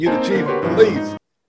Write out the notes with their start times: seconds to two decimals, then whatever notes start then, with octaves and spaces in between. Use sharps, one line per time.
0.06 A#3 C4 D#4 C5 G#5 A5
0.31 D3 A#3 A#4
0.46 F#4 G4 B4 C#5 C6
0.63 G2 B2 F3
0.79 G#2
0.96 D#4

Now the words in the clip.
you're the chief of police,